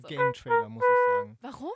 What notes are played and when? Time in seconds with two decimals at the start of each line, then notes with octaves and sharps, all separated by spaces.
0.19 B4
0.50 A#4
0.82 B4